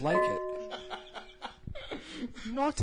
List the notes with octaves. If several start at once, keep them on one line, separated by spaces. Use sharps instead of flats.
F#4 D#5